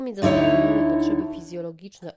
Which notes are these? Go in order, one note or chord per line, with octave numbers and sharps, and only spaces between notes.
D2 D3 D#4 E4 C#5